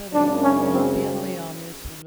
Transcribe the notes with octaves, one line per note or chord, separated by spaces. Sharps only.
G#1 F#2 C#3 D4
C#4
C4